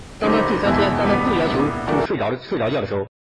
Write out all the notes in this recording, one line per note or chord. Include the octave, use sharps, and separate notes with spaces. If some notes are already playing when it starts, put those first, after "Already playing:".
D#2 D3 G3 C4 D#4
E2 B2 G#3 B3 E4
F2 D3 G3 B3
C2 A#2 G3 B3 E4
E3 A3 D4 F#4 A#4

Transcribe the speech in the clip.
当他第三天，当他不要求就是睡着了睡着觉的时候，